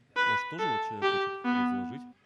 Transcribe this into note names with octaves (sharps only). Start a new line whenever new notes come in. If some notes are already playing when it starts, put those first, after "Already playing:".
B4
A4
G4
B3